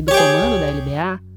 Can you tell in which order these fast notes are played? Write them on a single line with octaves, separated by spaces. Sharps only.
C#5 G4 G5 G#4